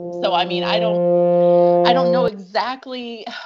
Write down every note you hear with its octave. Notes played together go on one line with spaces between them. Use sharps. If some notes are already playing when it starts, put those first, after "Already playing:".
Already playing: F3
F3